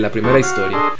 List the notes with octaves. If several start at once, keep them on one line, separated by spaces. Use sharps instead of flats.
D#2 G#3 F4 C5 A5 C#6
F#4 F5
D4 G#4 A4 D#5 C6